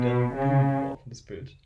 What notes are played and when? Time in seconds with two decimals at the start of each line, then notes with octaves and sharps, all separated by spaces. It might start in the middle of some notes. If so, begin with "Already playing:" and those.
Already playing: B2
0.34 C#3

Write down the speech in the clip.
dann Blumen beworfen, das Bild.